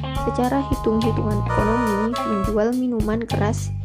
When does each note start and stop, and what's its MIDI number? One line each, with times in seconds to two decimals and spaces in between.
0.15 0.40 61
0.53 1.47 56
1.49 2.06 70
1.49 2.06 71
1.49 2.06 74
1.49 2.06 75
2.13 2.49 73
2.13 2.49 76